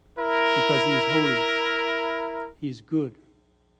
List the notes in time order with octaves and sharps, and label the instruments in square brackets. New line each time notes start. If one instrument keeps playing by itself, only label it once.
[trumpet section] E4 A#4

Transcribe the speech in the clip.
because He is holy, He is good,